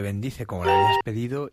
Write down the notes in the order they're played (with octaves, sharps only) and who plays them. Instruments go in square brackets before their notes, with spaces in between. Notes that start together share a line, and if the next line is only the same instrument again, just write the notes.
[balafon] G4 B4 G5 [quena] A#5